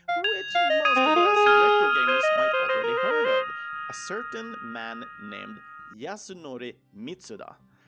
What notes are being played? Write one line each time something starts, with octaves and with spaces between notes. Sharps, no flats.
F5
G#6 F7
F5
D#5
D#6 G#6 D#7
C4
D#4
F4
G#4
G#4
F6 G#6 D#7
C5 F6 G#6 D#7
D#5
D#5
C5
C5 D#6 A#6 D#7
A#4
C5
A#4
C5